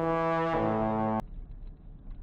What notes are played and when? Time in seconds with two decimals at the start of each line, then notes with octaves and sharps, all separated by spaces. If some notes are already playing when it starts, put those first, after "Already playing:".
Already playing: E3
0.55 A2